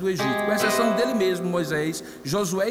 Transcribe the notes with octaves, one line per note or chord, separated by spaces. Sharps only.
G#3 G4 G#4
B3 E4 G4 B4 C5 D#5